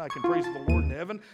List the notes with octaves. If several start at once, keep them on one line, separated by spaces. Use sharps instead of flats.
C#6 G#6
F4
A5
D#2 D#7